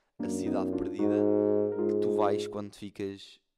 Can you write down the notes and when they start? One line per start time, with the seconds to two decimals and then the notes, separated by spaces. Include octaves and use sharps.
0.20 F#2 A#3 D4
0.46 B3 D#4
0.72 D4 F4
0.99 G#2 D#4 F#4
1.72 A#4
1.78 G#2 F4 G#4